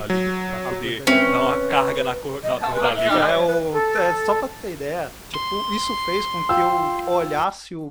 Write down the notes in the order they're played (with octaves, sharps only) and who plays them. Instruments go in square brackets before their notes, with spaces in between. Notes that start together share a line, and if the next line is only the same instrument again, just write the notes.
[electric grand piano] F#3
[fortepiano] C4 E5 [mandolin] C#4 [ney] B4
[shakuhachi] D#5
A5
B4
E5
D#4
C#5
B4
[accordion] A4
[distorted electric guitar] C6
[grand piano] F4 G5 E6